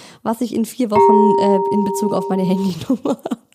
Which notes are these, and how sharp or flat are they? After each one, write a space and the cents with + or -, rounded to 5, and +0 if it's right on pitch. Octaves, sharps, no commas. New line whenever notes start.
G4 +20 A#5 +0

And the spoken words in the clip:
was ich in vier Wochen äh, in Bezug auf meine Handynummer